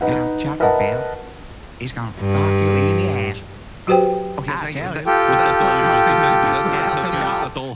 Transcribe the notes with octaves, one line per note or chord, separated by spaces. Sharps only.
D#4 B4 F#5
A#4 B4 D#5 E5 F#5 A5
G2
F#3 F#4 G4 B4 C5 G5
F4 G4 A4 G5